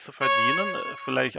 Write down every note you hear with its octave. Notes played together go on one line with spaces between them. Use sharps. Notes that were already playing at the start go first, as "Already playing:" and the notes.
C#5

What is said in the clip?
zu verdienen? Vielleicht